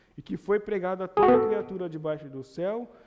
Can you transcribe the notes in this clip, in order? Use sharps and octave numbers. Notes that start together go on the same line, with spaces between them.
G#4
F#4
B3
A4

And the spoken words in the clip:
e que foi pregado a toda criatura debaixo do céu,